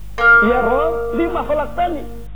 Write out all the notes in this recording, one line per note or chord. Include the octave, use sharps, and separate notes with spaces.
A#3 A#4